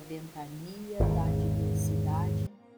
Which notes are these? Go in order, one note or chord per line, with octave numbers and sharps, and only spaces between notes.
G#1 E2 C#3